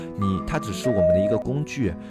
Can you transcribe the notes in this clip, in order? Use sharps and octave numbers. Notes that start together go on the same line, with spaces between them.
D6
D#5